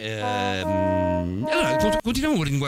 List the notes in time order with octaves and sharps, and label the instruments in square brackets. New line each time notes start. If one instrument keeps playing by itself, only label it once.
[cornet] B3
D#4
D#4